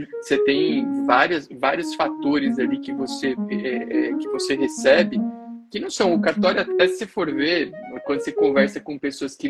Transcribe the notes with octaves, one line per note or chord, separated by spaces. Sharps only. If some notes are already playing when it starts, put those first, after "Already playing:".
A#4
G#4
F#4
A#3
C#4
D#4
D#4
D#4
C#4
A#3
D#4
C#4
C#4
A#3
C#4
A#3
G#3
G#3
A#3
D#4
C#4
D#4
G#4
F#4
D#4
A#3
A#3
G#3
G#3
A#3
A#3
G#3
G#3
A#3
F#4
D#4
F#4
D#5
F#5
D#5
C#5
A#4
G#4
G#3